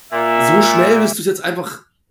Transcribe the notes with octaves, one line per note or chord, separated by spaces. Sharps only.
A#2 E5